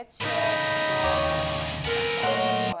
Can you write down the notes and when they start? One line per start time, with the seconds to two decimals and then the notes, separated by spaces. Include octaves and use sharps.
0.21 A2 C#3 D#4 B5 G6
1.04 D#2 G4 C#5
1.85 B3 C4 A#4 G#5
2.23 A#2 F#3 A3 C#5 D#5 F#5 C6